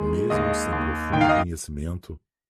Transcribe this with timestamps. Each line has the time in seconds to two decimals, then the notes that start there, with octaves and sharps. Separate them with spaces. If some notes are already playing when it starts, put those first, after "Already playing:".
Already playing: D#3 G#3
0.30 D#2 D#5
0.72 D#2
1.12 D#3 G5
1.21 F5
1.29 D#5